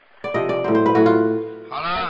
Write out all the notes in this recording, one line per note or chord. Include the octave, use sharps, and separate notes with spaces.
D5
C3 F3 D#5
D5
A2 F#3 C5
C5
B4
A2 F#3 F#4
F4